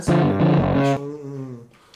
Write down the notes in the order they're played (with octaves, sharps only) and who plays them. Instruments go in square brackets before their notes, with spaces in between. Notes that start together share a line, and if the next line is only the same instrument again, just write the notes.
[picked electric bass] D3 F3
G2
D3 F3
F#1
C#3